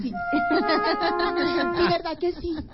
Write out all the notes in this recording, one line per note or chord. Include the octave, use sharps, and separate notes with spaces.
F5
G#4
F4